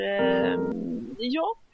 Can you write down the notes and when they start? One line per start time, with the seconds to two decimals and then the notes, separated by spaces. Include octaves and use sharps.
0.19 F2 A#4
0.42 F2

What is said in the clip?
ehm, ja,